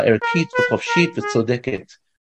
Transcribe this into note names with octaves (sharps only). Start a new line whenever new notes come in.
A#4
B4
A#4
G#4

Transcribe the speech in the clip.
ערכית וחופשית וצודקת.